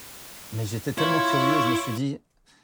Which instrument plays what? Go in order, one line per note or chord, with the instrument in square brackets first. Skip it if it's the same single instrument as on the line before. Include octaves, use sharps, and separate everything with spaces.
[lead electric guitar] E4 [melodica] F4 C#5 C#6